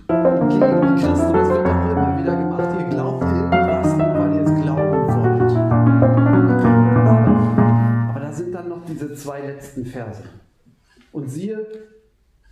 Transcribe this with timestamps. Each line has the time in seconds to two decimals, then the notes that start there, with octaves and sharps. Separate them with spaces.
0.09 F3 E4
0.25 C4
0.41 D3 A#3
0.62 C4
0.72 F3
0.82 C#4
1.03 F2 D4
1.19 E4
1.34 F#3 A4
1.50 C5
1.65 F2 C#5
1.96 C#3 F#5
2.27 F3
2.59 F3
2.91 C3
3.21 F2
3.52 F#3 F5
3.68 E5
3.84 D#3 D#5
3.99 E5
4.14 G2 D#5
4.46 D#3
4.77 G3 D5
4.93 A4
5.08 A#2 G4
5.24 F#4
5.40 A#2 F#4
5.55 E4
5.71 A#2 D4
5.86 C#4
6.02 A#2 C4
6.17 C#4
6.26 D4
6.33 F#3 C#4
6.49 B3
6.64 A#2 A#3
6.85 B3
6.96 A#2
7.06 A3
7.27 A#2 G#3
7.58 A#2 G#3